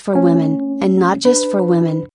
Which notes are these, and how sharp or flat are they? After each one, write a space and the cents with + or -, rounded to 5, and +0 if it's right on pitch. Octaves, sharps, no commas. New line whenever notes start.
A3 +30 C#4 -5
D4 +0 B4 +30 B5 +0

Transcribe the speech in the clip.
for women, and not just for women.